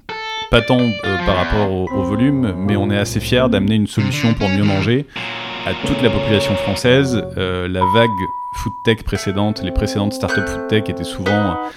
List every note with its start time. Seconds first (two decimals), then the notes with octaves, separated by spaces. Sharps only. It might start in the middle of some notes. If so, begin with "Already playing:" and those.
0.09 A4
0.59 D5
0.79 D5
1.04 F4
1.19 F3
1.33 E2
1.87 C#2 C4 B5
2.31 F#2
2.66 A#2 G3 F4
3.06 C2 A2
3.39 A#3 C4
3.98 C3
4.13 D3
4.40 C#4
4.62 D#3 G3
5.17 A#2 F#3
5.83 C#3 A3 B3 C#5
6.84 F1 F#3
7.81 A#5 B5
9.15 A3
9.55 C4
10.28 A3 F#6 G6
11.26 D#4 B4 F#5